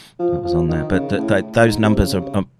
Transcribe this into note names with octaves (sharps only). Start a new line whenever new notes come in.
F3
F3
D#3
C#3
A2
G#2
C3
C#3